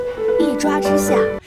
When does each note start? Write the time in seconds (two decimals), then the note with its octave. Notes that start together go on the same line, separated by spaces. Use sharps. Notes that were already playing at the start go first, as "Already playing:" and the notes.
Already playing: B4
0.17 A4
0.28 B4
0.40 D4
0.63 G3
0.85 G2 D5
1.08 A4 B4